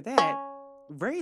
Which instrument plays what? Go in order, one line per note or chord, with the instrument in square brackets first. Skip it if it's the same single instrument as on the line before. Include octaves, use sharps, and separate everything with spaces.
[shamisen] C#4